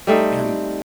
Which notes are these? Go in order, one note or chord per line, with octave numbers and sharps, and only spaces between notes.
G3 A3 C4 D#4